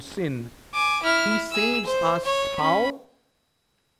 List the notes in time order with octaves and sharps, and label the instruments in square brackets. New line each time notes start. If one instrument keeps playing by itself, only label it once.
[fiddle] G#5 D6
E4 F6
G#4 E6
C5
C#5
C#4 B5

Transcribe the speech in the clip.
sin, he saves us how?